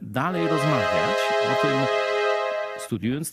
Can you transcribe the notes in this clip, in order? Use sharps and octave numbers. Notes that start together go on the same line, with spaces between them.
G#4 C5 D#5 E5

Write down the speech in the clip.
dalej rozmawiać o tym, studiując